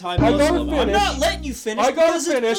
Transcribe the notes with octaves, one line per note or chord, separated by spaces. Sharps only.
B1 B2 D3 D4